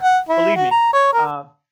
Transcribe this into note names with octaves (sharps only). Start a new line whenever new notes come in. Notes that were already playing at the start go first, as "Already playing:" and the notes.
F#5
E4
F#4
A#5
C#5
A#4